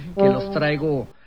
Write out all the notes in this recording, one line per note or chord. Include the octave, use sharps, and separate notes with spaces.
G3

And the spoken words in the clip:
que los traigo